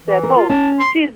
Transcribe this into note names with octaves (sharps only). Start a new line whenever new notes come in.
E3
A#4
F4
C#4 A5
C6